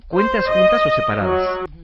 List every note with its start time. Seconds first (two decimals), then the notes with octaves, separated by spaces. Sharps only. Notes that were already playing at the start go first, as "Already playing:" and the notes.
0.15 C5
0.48 D#5
1.22 F#3